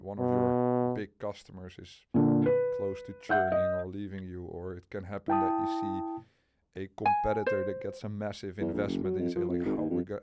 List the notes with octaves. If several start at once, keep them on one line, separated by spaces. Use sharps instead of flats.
B2
A#2 D3
B4
E5 F#5 G6
D#5
E4 G5 A5 D#6
G#5
C5
E2
A#1
F#1
F#3
F2
F3
F2
G#1
D#2
F2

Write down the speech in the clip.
one of your big customers is close to churning or leaving you, or it can happen that you see a competitor that gets a massive investment and you say like how are we go-